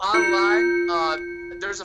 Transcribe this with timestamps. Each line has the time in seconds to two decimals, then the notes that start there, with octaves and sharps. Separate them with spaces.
0.14 F4 G6 C#7